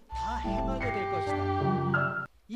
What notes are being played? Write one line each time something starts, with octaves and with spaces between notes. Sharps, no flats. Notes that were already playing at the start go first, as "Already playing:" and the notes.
B1 A5
E1 A2 G3
G2 G4 A#6 C7 C#7
F#2 D4 G5 B6
F#2 C#3 F3 G3
D5 E6 F6